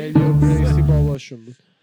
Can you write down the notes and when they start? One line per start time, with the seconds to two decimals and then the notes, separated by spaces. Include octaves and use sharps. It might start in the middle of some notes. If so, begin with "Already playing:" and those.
0.15 D3 D4
0.34 D2
0.42 D4
0.51 D2
0.69 D3
0.88 D2